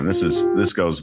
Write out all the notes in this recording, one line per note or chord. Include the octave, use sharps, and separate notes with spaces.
F4
F4
G4